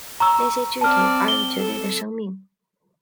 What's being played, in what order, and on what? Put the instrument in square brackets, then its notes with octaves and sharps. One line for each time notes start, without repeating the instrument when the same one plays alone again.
[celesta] A#5 C#6 E6
[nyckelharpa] C4 D5 [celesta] A5 F6
[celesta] G7
[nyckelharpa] A4